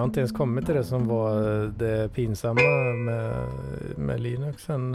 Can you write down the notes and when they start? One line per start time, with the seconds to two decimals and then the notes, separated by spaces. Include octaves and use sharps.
0.04 A3
0.62 E2
0.99 A3
1.44 G#1
1.66 E1
2.57 B4 C7 D7 D#7